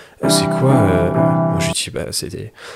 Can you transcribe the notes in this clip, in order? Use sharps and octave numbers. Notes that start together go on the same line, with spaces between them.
C3 E3 G3 D4
C3 E3 G3 D4
C3 E3 G3 D4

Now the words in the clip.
euh, c'est quoi euh Moi, je lui dis, bah, c'est des,